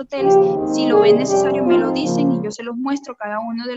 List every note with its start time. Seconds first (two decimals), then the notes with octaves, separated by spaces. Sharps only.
0.18 D#2 C#3 F3 G4
0.55 D#2 D#3 G#3 C4 D#4
0.91 C3 D#3 G3 G#4
1.28 F2 C3 G3 C#4 G4
1.65 G#2 F3 C4 D#4 F4
2.02 C#3 F3 A#3